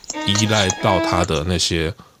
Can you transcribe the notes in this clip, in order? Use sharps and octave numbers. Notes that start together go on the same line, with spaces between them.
D#4
G#5
E4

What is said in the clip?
依赖到它的那些